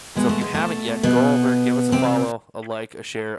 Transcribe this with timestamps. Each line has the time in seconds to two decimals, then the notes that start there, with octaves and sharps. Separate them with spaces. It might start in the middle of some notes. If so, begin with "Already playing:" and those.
0.16 B2 G#3 B3
0.29 A3
0.41 G#3
0.54 A3
1.03 B2 B3
1.92 C3 C4